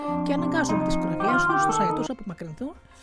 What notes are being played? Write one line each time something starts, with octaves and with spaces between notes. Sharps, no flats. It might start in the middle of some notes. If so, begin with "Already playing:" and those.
Already playing: D4
F2
C3
F2 D#4
F3
G4
D#2 F4
G4
D#3
A4
D#3 D#4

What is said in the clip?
και αναγκάζουν με τις κουραβιέ τους τους αετούς να απομακρυνθούν